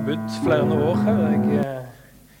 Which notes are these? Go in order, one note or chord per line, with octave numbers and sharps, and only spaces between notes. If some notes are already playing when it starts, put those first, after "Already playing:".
Already playing: A2
C#3
B2
G#2
G#2
G#2
G#2
A2